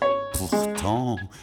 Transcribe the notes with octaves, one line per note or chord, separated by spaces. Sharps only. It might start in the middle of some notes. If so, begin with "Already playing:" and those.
C#5
G#3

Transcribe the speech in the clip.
Pourtant,